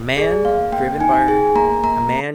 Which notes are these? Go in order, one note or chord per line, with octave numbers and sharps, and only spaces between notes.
G#4 D5
A#3 F5
A#3 G5
D#4 G#5
G#4 G#5
A#3 A#5
A#3 A#5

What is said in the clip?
man driven by a man